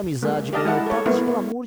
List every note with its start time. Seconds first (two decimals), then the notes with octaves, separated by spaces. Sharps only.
0.23 G#3 A#3
0.53 G4 D5 D#5 F5 A5
0.65 G#3 E4 F#5 A5
0.86 A4 C#5
1.06 A#3 B3 E4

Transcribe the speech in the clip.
amizade ganhou toques de glamour